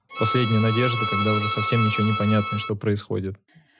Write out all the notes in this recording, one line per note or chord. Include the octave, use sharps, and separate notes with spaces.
C#6 E6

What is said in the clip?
последняя надежда, когда уже совсем ничего не понятно, что происходит.